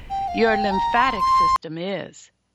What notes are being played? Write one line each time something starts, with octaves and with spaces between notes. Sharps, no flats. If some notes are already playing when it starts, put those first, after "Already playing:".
G5
F5
G5
A#5
C6
C6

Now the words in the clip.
your lymphatic system is.